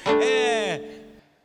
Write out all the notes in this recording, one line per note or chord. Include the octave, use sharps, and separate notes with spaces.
G3 A3 D4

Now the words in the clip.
é